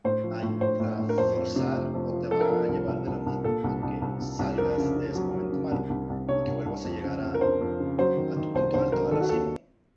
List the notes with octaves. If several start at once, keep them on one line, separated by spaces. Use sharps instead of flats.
A2 C5
F3
A2
A2 C5
A2
A2
A#4
F2 C5
F2
C3
F2
F2
F3
F3 A4
A#4
F3 A4
C2
C2
C2
C2
A#2 A4
C2
C2
C2
C2
C2
F2 A#4
C#3
C#3
F#3
F#3
C#3
C2
C2
C2
C3 C#5
C2
C2
F2
C#3
F2
A#4
F2 C5
F2
C#3
F#3 C5
D#3
D#3
C2 C5
C2 C5
F#3 A#4
D#3 A4
F#4
D#2 A4